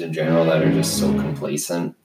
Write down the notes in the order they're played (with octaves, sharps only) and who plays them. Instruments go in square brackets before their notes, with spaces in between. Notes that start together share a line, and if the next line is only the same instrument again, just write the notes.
[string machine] E3 B3 E4 G#4
G#2 E3 C#4
E2 C#3 G#3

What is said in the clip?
in general that are just so complacent